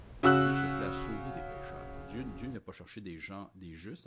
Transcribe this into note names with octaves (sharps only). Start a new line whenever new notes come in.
C#3 F#4 E6 F#6